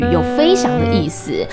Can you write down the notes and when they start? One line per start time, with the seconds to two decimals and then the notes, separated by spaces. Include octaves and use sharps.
0.02 F2 B3
0.78 F#2 A#3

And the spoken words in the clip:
有飞翔的意思。